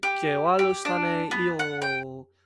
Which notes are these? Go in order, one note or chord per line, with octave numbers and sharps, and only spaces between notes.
G4
G4
D4
B3
F#5
G5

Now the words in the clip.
και ο άλλος θα είναι ή ο